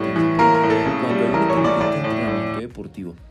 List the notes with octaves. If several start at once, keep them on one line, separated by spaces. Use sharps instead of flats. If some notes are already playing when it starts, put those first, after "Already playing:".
Already playing: A2 G3 C#5
E3
A#3 A#4
A#4
A2
A4
C#3
G3
E3 A#4
C#5
E3
D5
A2 D5
A2
A2